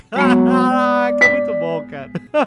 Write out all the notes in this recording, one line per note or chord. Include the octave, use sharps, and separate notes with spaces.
F#3 G#3 A#3 B3
D5
B6